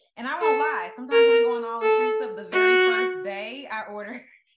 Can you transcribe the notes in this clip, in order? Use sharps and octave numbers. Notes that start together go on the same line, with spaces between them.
A4
A#4
A4
F#4